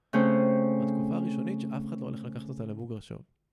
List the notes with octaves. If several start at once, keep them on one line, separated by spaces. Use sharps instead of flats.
C#3 A3 C4 C#4 C5